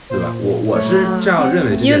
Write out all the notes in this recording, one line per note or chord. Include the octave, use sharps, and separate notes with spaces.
A#2 C5
A#2
A3 C#5
F#3
C4 F#5
A3